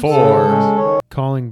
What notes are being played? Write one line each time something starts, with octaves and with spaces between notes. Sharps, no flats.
C#3 A4
G#3 C#4
D#3 C#5